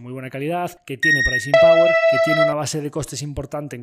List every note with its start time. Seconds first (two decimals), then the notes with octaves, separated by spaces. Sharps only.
1.03 A#6
1.54 E5